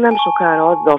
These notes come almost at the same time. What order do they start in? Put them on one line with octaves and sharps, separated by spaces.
G#5 A5 C#6